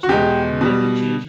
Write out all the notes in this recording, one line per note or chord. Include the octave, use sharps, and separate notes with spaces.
F#4
E2 B2 G#3 G4
B2 G3